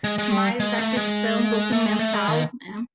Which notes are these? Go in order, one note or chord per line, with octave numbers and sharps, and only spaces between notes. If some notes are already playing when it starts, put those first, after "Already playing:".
G#3
G#3
G3
G#3
A3
G#3
A3
G#3
A3
G#3
D#3